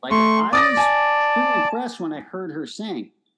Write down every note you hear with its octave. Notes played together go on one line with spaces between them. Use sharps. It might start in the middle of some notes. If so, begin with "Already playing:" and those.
A3 C6 C#6
D5 D6 D#6 A6 A#6
G#5 A5